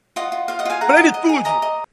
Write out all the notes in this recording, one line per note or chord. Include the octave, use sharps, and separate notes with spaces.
F4 D#5 F#5
F4
F4 F5
D#5 F#5
F4 F5 G#5
G#4 F#5 A#5
D#5
D#5
G#4
D#5 A#5 D6
D#5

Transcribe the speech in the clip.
Plenitude.